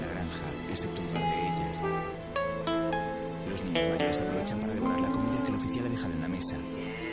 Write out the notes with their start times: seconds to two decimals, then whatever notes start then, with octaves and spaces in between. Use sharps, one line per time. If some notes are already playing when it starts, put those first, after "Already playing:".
1.15 G#4
1.82 D#4 G4
2.36 C#5
2.67 E4
2.93 G#5
3.75 E3
4.00 D3
4.82 C4 C6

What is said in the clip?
la granja, excepto un par de ellas. Los niños mayores aprovechan para devorar la comida que el oficial ha dejado en la mesa.